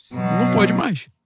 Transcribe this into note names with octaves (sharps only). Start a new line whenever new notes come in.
B2 F#3